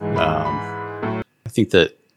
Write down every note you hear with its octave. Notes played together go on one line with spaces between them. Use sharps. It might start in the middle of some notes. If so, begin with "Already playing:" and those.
Already playing: G#2 E3 G#3
B5
B5
A2 F#3 A3